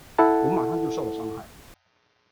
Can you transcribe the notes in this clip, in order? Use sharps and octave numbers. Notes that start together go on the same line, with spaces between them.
E4 A4 F#5 A5